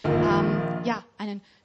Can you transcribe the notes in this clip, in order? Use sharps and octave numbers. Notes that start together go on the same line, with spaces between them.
A#1 D#3 F4